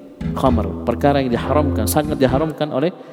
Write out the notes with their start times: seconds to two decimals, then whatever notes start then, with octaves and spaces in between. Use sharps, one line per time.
0.21 E2
0.46 E2
1.32 E2
1.43 F2
2.04 E3
2.28 E3
2.35 D3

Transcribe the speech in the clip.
khamr perkara yang diharamkan sangat diharamkan oleh